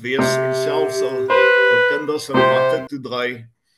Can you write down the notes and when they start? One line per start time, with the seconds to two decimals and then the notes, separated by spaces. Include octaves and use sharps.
0.19 C3 G4
1.30 B4 C5
2.34 C3 G4 C5 C6